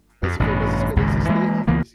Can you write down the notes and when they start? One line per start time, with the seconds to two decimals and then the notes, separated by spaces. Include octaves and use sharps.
0.23 F2
0.40 A1 G2 B2
0.96 G#1 C#2 F#2 A#2
1.28 E3 G#3 A#3
1.67 C#2 E3 A#3 B3